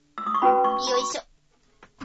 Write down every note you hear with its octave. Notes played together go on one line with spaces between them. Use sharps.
E6
D#6
C#6
C#4 F#4 B4 B5
C#6
B5
C#6